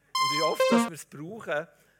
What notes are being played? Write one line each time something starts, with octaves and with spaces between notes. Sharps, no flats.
C6
C5
A#3